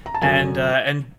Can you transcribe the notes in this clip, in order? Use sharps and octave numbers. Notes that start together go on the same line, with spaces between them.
A#5
A5
F#2 D3 F#3 G#5